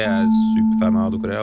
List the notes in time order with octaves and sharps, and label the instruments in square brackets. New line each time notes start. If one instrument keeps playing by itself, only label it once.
[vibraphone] A3